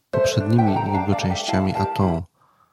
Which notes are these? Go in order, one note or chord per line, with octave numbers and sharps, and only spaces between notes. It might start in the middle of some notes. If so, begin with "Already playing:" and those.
A4 C5 E5
D4
E5 G5
A4
G5 A#5
D4 F5 A5
D5 F5
A4
E5 G5
E4 F5 A5
G4 A#4 F5 A5
E4